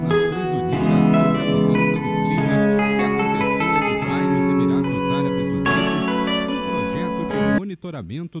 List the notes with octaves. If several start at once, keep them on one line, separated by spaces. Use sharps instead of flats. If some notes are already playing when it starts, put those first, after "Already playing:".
Already playing: E3 B3
G#4
F#4
C#3 E3 G#3 B3
E5
D5
B4
A4
C#3 G#3 C#4
G#4
F#4
A4
B4
A4
A4
G#4
C#3 F#3 C#4 A4
B4
F#3 A3 C#4 C#5
D5
C#5
B4
D5
B4
C#3 G#3 C#4